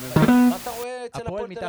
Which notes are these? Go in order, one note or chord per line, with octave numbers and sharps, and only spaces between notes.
D#3
A3
B3